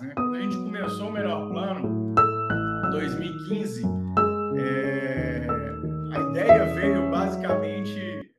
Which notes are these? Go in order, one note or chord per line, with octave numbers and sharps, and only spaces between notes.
B3 D#6
F#3
G#2 D#6
G#2
F#3
A2
A3 E6
A1 F#6
F#3 E6
D#3
A3
F#2
G#3 E6
C#3
C#4
D#2
A3 E6
D#3
C#4 D#6
E2 E5
C#4
F#3
G#2 C#5
G#2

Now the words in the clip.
Né? Quando a gente começou o melhor plano, em 2015, é, a ideia veio basicamente.